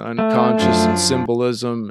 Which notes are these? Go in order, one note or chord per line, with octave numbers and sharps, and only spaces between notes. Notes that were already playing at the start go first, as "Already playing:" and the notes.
A3
F#2 F3 D4